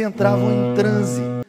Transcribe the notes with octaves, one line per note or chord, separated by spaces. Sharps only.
B2
B2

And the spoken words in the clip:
entravam em transe